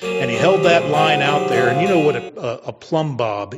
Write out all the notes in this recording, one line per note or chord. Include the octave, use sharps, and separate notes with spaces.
F#3 A#3 C#4 A#4
C#5
C3 D#3 F#3 C#4
A#2 F3 G#3 C4
C#3 F3 G#3 D#4 F#5
C3 D#3 F#3
F#5
A#2 G#3 C4 F#4 F5
F#3 C#4 F#4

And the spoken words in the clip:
And he held that line out there, and you know what a, a, plumb bob